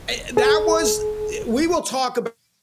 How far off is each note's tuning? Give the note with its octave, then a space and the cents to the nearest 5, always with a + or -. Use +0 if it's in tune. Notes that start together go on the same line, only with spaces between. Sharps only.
G#4 +40